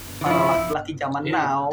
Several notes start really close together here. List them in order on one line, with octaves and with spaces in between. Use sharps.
E3 F3 E4